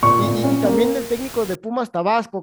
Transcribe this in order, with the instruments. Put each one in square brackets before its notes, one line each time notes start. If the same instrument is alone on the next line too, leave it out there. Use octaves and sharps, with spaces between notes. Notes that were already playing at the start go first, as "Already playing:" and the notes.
[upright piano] A#2 C#6
A#2
C#4
A#3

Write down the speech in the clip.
y, también el técnico de Pumas Tabasco.